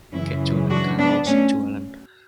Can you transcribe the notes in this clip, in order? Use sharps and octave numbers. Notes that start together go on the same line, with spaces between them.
F#2 C#3 E3 C#4 E4
D4 F#4
B3 D4
A3 C#4